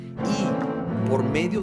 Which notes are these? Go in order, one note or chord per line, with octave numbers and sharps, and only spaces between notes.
D3 E3 A3 A#3 C4 C#4
A2 E3 F#3 A3 A#3